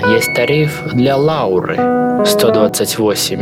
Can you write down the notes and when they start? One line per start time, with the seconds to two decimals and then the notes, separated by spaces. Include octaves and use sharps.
0.03 B4
0.21 C#7
1.78 B3
2.19 G#3
2.48 A3